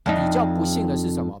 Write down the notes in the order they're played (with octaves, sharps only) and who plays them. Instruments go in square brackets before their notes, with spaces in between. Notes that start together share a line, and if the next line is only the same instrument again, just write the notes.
[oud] F2 D4 D#4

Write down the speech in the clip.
比较不幸的是什么？